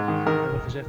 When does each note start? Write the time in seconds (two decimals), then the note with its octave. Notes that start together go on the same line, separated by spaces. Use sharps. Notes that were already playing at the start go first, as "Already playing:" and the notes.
Already playing: G#2
0.08 D#3
0.26 D#3 A#4